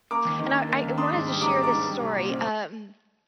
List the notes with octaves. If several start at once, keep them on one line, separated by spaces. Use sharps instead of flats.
A#3 A#5 D6
D#2
D#3
D4
A#3
D#2
D4 C6 D#6
G#2
G3
G#2 A#5 D6
D4
A#5 D6
G#2
G3
C2
A#2
C4